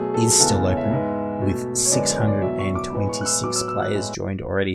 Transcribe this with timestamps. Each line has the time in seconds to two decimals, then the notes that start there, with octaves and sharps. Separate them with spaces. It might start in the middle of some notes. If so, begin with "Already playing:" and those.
Already playing: B2 F#3 A3 G#4
0.14 A4
0.39 E2 C#3 G#3 B3 A4
0.52 A4
0.64 C#5
0.77 E5
0.91 G#2 G#3 B3
1.41 B2 A3
1.85 C#5
1.92 F#2 D3 G#3 B3 D5
2.14 C#5
2.28 D5
2.41 E2 B2 F#3 E5
2.59 C#6
2.75 D6
2.92 A2 E3 G#3 B3 B5
3.09 C#6
3.21 F#6
3.26 E6
3.43 A2 F#3 B3 D6
3.56 E6
3.68 E6
3.82 F#6
3.94 A2 G#3 B3